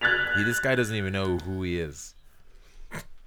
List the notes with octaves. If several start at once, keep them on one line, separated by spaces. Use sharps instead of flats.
F#6 G#6 A6 B6 F7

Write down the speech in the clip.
He, this guy doesn't even know who he is.